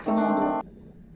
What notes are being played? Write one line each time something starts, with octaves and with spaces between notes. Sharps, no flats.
D#3 A3 C4 D#4
D4
C4
D4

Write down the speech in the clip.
في الموضوع.